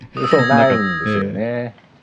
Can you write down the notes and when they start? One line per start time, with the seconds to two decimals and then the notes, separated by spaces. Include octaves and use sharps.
0.17 D#6
0.24 E6
0.31 A#6
0.39 G#6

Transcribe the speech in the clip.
そう ないんですよね。